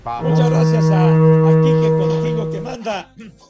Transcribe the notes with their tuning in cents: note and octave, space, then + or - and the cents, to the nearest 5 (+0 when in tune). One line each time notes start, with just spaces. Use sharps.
D#3 +40